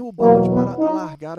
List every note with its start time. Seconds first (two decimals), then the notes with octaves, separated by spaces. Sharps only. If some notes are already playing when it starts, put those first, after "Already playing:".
0.20 E2 B2 F#3 A#3
0.50 B3
0.79 D#4